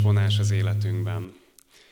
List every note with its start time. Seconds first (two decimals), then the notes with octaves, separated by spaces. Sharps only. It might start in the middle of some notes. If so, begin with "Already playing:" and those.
Already playing: G#2